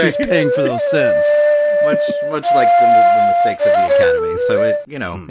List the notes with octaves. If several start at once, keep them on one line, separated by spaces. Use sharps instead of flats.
D5
C#5
B4
C#5
F5
D5
C#5
D5
F5
D5
F5
C#5
B4
A4
B4
D5